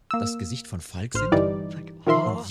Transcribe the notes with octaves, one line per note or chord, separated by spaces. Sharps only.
A#3 E6
A1 C5 F6
G1 E3 G3 D#4 D5
D#3 F3 A#4 E5 C6